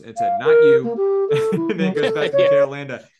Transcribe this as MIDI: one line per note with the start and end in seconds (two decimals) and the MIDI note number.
0.17 0.36 77
0.44 0.75 70
0.83 0.93 58
0.96 1.24 67
1.28 1.54 69
1.55 1.70 64
1.77 1.90 54
1.94 2.26 69
2.32 2.62 73